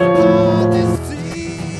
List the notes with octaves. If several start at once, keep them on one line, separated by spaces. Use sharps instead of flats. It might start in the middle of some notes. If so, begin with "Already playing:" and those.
Already playing: F3 C#5
A2
A2
F3